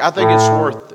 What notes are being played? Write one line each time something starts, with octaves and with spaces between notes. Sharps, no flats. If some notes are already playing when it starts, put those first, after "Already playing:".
A2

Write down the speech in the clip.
I think it's worth